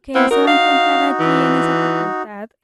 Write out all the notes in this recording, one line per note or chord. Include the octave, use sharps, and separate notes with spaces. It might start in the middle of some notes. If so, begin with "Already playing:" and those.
C4 E4 F5 F#5
D#4 F#4 A#4
F5
E3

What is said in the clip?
que él se va a encontrar allí en esa facultad,